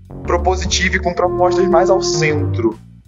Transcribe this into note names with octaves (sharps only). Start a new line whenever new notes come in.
F#1
D2
E1 F4
D#3
G2